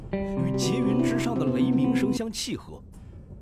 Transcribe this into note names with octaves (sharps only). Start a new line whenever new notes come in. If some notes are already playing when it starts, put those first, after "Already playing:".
G3
C3
G4
B3 F#4
C4
C3 D4
E4
C3
C3 C4
B3
C3 C4
C4
B3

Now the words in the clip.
与劫云之上的雷鸣声相契合。